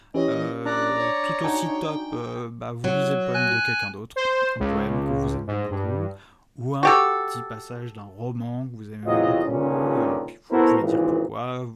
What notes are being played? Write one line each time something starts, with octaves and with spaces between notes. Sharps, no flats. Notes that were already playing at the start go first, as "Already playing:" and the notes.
E3 C#4 G4 C#5 D#5
D4 D5 A#5 F#6
C#5
D4 D#4 F#4 G5 G#5
F#3
G#5 F#6
C5
C#2
G#2
G2
F#4 G4 A4
E2 C3 F#3 F4 D#5
C#2 G2 A#2 D3 D#3 C#4
B3 E4 F#4 A4 A#4 C5
G#1 C#2 A#2 E3